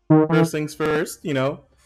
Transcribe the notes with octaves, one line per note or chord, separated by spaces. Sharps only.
D#3
E3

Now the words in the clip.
First things first, you know,